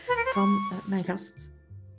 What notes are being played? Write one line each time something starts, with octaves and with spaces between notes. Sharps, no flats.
B4
A#4
C5
C#6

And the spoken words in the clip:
van uh, mijn gast